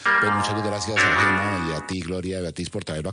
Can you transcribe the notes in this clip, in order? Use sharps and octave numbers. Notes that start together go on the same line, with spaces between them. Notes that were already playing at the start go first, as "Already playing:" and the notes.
G3 A#3
G#2
C4 D4 E4 F#4 A#4 C#5
C#3 B3 D4 F#4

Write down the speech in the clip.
Pues muchas gracias a Gema y a ti, Gloria, y a Beatriz, por traerlo a